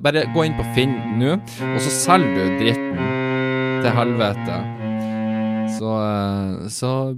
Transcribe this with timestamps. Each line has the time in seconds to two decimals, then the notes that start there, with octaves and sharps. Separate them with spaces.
0.20 A#2
1.58 C3
2.04 C#3
2.94 C3
3.86 B2
4.32 A#2
4.77 A2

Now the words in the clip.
Bare gå inn på Finn nå, og så selger du dritten til helvete. Så, uh, så,